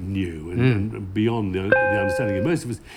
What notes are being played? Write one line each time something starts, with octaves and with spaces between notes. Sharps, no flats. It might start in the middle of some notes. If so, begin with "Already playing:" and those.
C5 G#5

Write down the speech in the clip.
new and, and beyond the, the understanding of most of us.